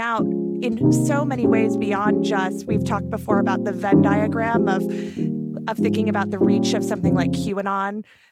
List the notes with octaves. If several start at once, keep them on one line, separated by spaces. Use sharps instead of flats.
F3 G#3 C#4 F4
C3 D#3 A#3 D#4 G4
A#2 G#3 C#4 G4
F3 G#3 C#4 G4
F2 C3 G3 C4
A#2 G3 C4
G2 D#3 G3 C#4
F3 G#3 C4 G4
D#3 G3 A#3
G#2 F3 G#3
A#2 G3 C#4 G4
F2 C#3 F3 C4